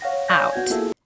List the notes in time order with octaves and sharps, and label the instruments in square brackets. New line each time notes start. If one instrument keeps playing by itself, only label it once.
[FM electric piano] C#5 F5 F#5 A#6
C#5 D5 F5 G#5 G6 A#6
B3 F#4 F#5 G#6
A#3 E4 F4 G#4 A4 E5